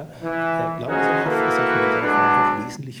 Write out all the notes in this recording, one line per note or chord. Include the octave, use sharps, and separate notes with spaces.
E3
F#2 F3 C#4 D#4 F#4 G#4
A#3 E4 F#4 A4 B4
F#3 G#3 B3 D4